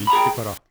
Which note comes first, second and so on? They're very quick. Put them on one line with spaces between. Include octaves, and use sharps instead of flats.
B5 A#5 G#4 G5